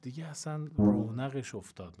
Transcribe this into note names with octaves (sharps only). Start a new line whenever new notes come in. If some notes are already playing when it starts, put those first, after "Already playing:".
G#2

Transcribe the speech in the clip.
دیگه اصلا رونقش افتاد.